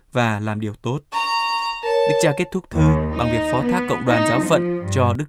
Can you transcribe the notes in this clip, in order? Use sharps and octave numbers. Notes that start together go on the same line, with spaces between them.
A#5 C#6
A#4 C#5 A5
D#2
D#4
B3
D#4
F3
G2